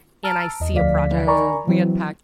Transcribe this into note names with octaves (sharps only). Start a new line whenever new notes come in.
A5 A#5 E6 F6 A6 D7
E2 D#5
D2 D3 F3 D5 F5 B6
A#4 D5 G#5 A#5 B5 C#6
E3 F#3 C4 E4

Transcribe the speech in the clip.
and I see a project. We unpacked.